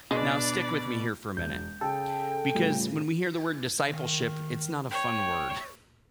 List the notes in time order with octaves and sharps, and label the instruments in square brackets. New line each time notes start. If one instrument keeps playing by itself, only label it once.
[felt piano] B2 [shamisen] G#3 [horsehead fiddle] D4 [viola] D5 B5
[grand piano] E1 [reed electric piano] G6
[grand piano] C#3 G#4 [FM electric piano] A4 [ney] G5
[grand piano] A2 C#3 [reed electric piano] G3 A3 F4
[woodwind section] D#3
[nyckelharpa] C#5 [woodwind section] G5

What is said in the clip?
now stick with me here for a minute. Because when we hear the word discipleship, it's not a fun word.